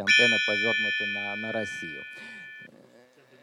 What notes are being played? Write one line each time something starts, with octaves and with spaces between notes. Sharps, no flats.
F#6 A6 D7 D#7 G7